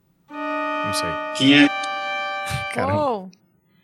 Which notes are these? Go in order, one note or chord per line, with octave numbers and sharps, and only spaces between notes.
D4 D#5
D5 G5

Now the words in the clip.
Não sei. 500. Caramba.